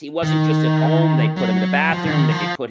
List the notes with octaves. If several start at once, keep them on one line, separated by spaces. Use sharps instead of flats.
D#3
F#3
F3
D3
D#3
F3